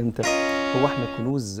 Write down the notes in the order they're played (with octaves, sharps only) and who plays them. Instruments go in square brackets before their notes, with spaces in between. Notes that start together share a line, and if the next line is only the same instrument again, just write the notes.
[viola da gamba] C#4 [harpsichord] F4 A#4 D#5